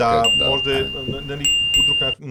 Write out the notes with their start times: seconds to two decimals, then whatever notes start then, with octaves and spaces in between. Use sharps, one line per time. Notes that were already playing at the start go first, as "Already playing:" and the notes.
0.24 F7
1.45 F7
1.74 F7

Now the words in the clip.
Да, как, да, може да е нали, по друг начин.